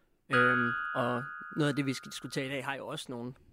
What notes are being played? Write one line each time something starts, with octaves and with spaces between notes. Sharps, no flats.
D#6 F6 F#6 G#6